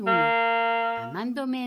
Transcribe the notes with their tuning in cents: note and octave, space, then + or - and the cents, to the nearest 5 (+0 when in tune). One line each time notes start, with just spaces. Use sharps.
A#3 -20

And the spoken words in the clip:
uno, amándome